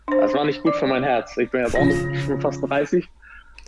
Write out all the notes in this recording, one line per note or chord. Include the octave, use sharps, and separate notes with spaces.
D4 C5
D5 D6
C#3 F3 A#6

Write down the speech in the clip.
das war nicht gut für mein Herz. Ich bin jetzt auch schon fast 30.